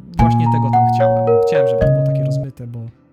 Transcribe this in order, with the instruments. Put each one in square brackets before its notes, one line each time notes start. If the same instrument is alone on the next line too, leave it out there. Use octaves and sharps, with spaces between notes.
[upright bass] A#2 [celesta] G#5
[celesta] A#5
F#5
C#5
A#4
C#5
[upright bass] C#3 [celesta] D#5